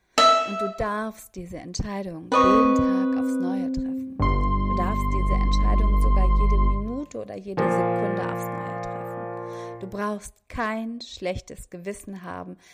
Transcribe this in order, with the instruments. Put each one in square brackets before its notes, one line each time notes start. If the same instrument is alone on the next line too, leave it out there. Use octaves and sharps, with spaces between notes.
[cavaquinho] E5
[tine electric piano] C4 [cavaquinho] B4 D#5 C#6
[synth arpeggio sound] G1 C6
[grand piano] A#2 F3